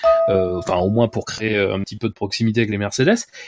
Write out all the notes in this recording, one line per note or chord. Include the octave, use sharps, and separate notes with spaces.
E5 D#6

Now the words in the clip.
Euh, enfin, au moins pour créer euh, un petit peu de proximité avec les Mercedes.